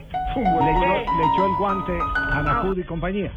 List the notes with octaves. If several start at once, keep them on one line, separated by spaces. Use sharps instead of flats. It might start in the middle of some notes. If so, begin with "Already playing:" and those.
F#5
F#5
A#5
A#5
B5
A#5
B5
D#6
D#6
F#6
F#6
E6